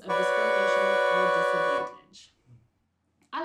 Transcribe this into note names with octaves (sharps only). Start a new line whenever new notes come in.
F#4 B4 C#5 D5 C#6